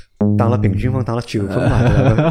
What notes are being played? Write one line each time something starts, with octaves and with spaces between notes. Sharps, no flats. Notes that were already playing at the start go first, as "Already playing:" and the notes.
G#2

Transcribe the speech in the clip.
打了平均分，打了九分嘛， 对伐？